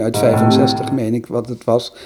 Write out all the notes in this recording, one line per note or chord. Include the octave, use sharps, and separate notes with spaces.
G#2
A2
C3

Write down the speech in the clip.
uit 65, meen ik wat het was.